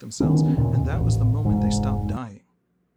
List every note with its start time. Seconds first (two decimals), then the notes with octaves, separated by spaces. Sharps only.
0.20 D#3 F3 B3 C#4
0.57 D#2 A#2 C#3
0.93 A1
1.45 F1 G#2